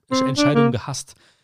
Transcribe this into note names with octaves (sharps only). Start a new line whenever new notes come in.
C4
D4
A#3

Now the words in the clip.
Entscheidungen gehasst.